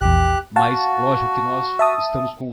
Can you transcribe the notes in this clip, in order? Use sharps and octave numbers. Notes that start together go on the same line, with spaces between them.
A#1 E2 G4 F#6
F#4 F5 F#5 A5
E5 A5 D#6